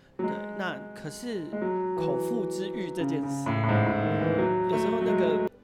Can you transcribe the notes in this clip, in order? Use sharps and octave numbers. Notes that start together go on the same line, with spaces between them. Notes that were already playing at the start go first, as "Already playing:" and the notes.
F#3
G#3
G#3
F#3
E3
C#3
C#3
A2
A2
G#2
A2
D#3
E3
F#3
A3
F#3
G#3